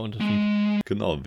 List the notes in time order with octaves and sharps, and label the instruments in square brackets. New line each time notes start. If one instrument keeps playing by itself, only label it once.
[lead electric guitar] G#3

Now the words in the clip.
Unterschied. Genau,